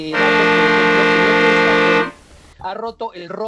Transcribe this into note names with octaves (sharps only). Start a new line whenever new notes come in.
F3 A3 D4 A#4 C5